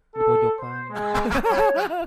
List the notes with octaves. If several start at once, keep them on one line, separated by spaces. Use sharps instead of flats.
A4
C5
G#3
C#5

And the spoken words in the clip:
di pojokan